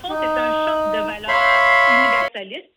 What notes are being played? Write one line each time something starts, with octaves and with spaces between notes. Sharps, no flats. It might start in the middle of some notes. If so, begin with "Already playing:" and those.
D#4
C#5 E5 F5 B5 C6